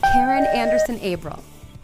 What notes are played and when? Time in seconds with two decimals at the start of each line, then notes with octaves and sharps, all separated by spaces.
0.03 G5
0.36 D5 D#5
0.62 D#5